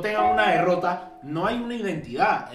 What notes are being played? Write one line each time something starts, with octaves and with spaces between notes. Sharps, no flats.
E4 G#4 C#5 F#5
F5